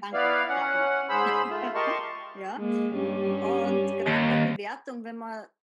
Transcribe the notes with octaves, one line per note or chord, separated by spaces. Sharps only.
B3 E4 B4 D5 F5
C#4 F#5
G#2 G#4 C5 B5 E6
A3 F4
G4 A#4 D#5 A5 C6 C#6
G#3 A#3
G2 G3 C#4
D#2